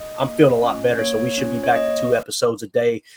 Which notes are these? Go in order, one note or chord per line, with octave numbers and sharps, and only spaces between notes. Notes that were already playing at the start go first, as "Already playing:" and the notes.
Already playing: D#5
A#3
C#4 F4
A#3 C#5
C#4 F4
C#5
A#3 D#5